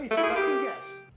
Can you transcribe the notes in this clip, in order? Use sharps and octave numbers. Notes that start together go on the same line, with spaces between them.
A3
E4
G#4
A#3
G4